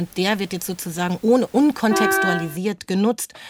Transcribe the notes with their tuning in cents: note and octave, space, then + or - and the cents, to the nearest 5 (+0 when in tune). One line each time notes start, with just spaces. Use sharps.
E4 +30 G4 -30